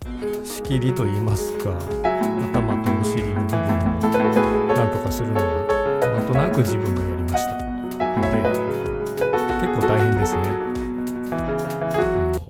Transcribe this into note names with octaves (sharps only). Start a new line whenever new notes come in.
B2
G#3
G#3
G#3
F#3
F#3
F#3
F#3
G#3
G#3
C#3
G#3
F#3 E5 G#5
A2
F#3
A2
A2
A2
G#3
G#3
A2
E3
A2
A2
A2 A4
B4
A2 F#4 A4
A2 G#4 B4
G#3
B2 A4 C#5
B2
B2
B2
G#3 A4 C#5
G#3
G#3 A4 C#5
C#3
G#3 B4 D#5
A2
G#3 C#5 E5
A2
F#3
B2
B2
B2
B2 D#5 F#5
B2
B2
F#3
F#3 E5 G#5
A2
C#5 E5
A2
B4 D#5
F#3
C#3
C#3
G#3
C#3 B4
B2 F#4 A4
B2 F#4
B2 G#4
F#3 F#4 A4
B2 F#4
F#3
A4
F#3 G#4
F#3
B2
B2
B2
B2
E3
C#3
C#3
E3
G#4
F#3 F#4
F#3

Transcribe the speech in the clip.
仕切りと言いますか頭とお尻の部分をなんとかするのをなんとなく自分がやりました。ので結構大変ですね。あの